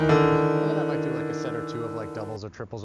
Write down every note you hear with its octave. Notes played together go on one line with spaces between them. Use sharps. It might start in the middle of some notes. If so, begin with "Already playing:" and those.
Already playing: D#3 E3
D3